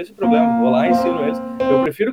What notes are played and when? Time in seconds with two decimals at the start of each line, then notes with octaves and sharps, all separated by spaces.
0.23 A#3
0.86 A#3
0.91 C4
1.60 C4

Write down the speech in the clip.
esse problema. Vou lá e ensino eles. Eu prefiro